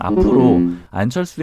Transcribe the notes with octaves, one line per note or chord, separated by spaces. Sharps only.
G#2
F#3
G#2
B2
F2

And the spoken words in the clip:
앞으로 안철수